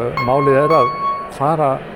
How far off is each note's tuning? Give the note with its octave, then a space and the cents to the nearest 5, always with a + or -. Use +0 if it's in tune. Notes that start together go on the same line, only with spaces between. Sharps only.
C#6 -45
C#6 +5